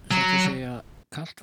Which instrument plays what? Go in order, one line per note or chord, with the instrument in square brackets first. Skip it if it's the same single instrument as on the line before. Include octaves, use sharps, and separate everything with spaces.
[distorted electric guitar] F#3